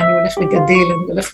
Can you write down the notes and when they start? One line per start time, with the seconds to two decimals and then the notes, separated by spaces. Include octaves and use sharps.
0.01 E5
0.37 G4
0.56 F4
0.75 C#6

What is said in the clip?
אני הולך וגדל, אני הולך